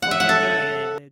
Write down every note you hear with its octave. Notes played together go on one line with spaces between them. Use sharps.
F#5
E5
F#5
A4